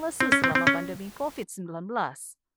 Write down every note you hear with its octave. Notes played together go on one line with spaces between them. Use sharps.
C4
C#4
C4
C4
C#4